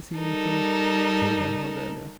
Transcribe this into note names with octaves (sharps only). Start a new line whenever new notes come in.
G3 D#4 A4 A#4